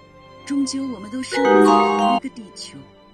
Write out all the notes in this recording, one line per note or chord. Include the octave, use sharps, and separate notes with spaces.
F#4 A#4 B4 G#5 A#5
G#3 D#4 G4 F#5
F5 G#5 A#5 C6 C#6 D#6
G#3
F5 G5 C6